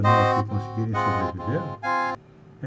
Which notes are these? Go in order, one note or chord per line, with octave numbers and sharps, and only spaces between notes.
C4 F#4 C5 D#5
C4 F#4
G#3 C4 F4 D#5 F#5
G#3 C4 F4
C4 F4 F5 G#5